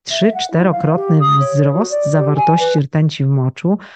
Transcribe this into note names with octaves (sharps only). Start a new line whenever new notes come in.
E5
F#5
E4
F5
G4
D#6
C#5
F#4
D5
G4
G#5
B4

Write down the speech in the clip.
3-4-krotny wzrost zawartości rtęci w moczu,